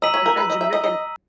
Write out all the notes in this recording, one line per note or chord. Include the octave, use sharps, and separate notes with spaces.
D#5 A#5 E6 B6 D#7 F#7
C#5
A#4
B4
D#5
E5
D#5
D#5